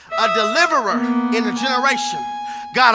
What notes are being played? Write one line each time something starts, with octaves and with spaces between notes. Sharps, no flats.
E5 D#6
A#3 B3
G#5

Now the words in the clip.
a deliverer in a generation. God